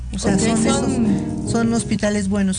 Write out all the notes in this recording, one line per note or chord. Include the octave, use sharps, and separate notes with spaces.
F2 C3 D#3 G3
C#2 C#3 G3 A#3 F4
G2 D#3 A#3
C2 A#2 G#3